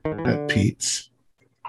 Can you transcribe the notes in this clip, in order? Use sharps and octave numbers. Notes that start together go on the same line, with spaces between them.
D#3
G#2
E3
B2
D3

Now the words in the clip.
at Pete's.